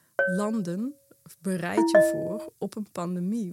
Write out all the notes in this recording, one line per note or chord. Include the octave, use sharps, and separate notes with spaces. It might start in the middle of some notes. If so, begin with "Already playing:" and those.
C#5
E4
D#5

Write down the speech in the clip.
landen, bereid je voor op een pandemie.